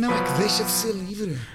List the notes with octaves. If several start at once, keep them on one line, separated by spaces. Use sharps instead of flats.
B2 F3 F#3 B4 B5